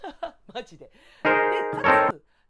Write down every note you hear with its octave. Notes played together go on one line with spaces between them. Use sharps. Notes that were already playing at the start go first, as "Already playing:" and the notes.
D#4 G#4 A#4 C5
C4 D#4 A4 A#4 C#5